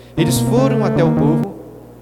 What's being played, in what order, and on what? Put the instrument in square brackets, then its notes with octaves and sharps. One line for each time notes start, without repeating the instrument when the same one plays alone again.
[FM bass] D3 [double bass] A#3
[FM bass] C3
B2
C3
[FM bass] C#3 [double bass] A3
[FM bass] D3 [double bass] A#3
[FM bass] D#3
D#3
D3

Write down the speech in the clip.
Eles foram até o povo,